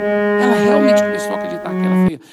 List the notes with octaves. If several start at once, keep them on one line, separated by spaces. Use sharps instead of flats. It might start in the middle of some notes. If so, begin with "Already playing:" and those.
Already playing: G#3
F#3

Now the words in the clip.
Ela realmente começou a acreditar que ela era feia.